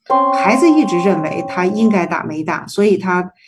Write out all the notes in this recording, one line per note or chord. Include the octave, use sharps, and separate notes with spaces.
C4 C#4 C6 C#6